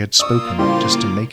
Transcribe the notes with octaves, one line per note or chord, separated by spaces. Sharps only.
A#3 F4 D5 C#6 D#6 E6
A2 C#3 G3 G4 C5 C6
D6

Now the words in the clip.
had spoken just to make